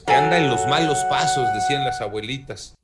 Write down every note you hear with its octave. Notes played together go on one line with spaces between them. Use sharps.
F#3 A4 F#5 G#5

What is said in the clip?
que anda en los malos pasos, decían las abuelitas,